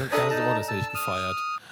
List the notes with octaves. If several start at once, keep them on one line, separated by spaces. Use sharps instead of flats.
D4 A4 E5 A#5 D#6
D#4 A5 A#5
A5 E6
D#6 F6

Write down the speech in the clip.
das, oh, das hätte ich gefeiert.